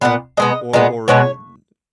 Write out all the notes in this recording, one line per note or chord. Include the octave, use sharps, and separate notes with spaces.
A#2 F#3 B3 F#5
B2 G#3 B3 D#5
A#2 G#3 B3
B2 G#3 B3 C#5